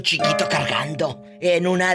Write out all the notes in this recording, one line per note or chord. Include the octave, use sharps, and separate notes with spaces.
G#3 D5 F5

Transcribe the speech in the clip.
chiquito cargando en una